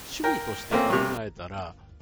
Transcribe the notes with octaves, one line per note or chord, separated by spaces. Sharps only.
A#4 G5
A3 A#3 C4 C#4
G2 C3